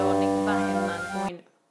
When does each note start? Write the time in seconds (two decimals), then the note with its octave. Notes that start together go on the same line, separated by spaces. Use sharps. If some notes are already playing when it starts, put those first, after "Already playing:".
Already playing: G2 G3
0.48 F5
0.61 G5
0.73 F5
0.85 G5
0.97 F5
1.10 G3 G5